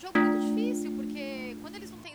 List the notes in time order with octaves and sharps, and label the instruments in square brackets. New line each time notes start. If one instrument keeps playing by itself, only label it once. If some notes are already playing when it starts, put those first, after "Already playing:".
[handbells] A3 D4 F4